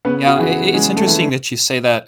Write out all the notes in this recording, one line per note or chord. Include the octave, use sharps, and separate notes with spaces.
C#3 B3 B4
F#4
G#4
E3 F#4
F#4
C#3 G#3 G#4
A3 A4
E3